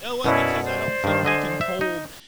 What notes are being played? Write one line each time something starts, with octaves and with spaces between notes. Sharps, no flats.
F#2 B2 F#3 C#4 E4 D5
C5 D5
G2 D#3
D3 D#5 G#5
E5
D#4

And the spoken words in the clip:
Oh, because I don't think we can hold.